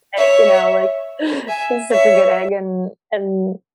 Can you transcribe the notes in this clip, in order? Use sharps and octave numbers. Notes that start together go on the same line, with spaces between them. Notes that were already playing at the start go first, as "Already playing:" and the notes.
C#5 E5
E5 G#5
C#5 E5